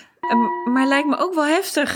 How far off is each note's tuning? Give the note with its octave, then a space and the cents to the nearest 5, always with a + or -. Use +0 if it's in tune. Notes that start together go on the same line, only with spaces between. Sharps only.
F4 +10 B5 -30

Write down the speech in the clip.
Ehm, maar lijkt me ook wel heftig.